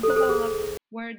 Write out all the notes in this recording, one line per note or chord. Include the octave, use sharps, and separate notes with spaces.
A4
C5
A4
C5
G#4